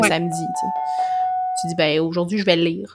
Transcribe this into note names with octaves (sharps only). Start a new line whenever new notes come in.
F#5
F#5
A5
F#5
F#5
F#5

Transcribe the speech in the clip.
Ouais. samedi, tu sais. Tu dis, ben, aujourd'hui, je vais lire.